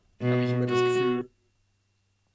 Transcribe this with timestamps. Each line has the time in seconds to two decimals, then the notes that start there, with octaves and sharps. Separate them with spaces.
0.21 B2
0.69 F#4